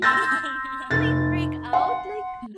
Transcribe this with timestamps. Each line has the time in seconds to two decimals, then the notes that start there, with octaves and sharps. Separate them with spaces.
0.02 C6 E6 G6 A6 A#6
0.90 F1 A6
1.73 F#5 C6